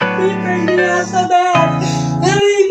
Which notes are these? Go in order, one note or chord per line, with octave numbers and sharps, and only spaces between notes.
A2 F#3 B3 D4 B4 C#5
D#5
C5 D5
E2 C#3 E3 D#5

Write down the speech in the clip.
it freaked me out so bad. How many